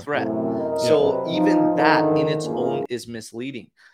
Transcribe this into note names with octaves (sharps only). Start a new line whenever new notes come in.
F#2 A2 C3
A#4 D#5
C3 F#3 B4 C5
F3 D#4
E2 G#2 D3 D#3
E2 G#2 A#3 C#4 F4 G#4